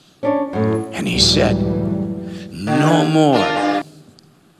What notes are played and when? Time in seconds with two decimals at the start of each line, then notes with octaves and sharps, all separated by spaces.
0.23 C#4 D4 C#5
0.53 F#2 A2
1.11 C#2 F#2 A2 E3 F#3 G3
2.67 D3
3.33 D4 F4 A#4
3.55 G2 F4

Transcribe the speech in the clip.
And he said, No more